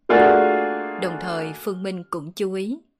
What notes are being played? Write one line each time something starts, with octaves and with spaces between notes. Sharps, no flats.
A3 A#3 D4 F4 F#4 G#4